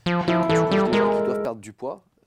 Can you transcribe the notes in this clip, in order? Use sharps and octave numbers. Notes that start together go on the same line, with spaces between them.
F3
F3 E4
E3 A4
G3 A4
G#3 A#4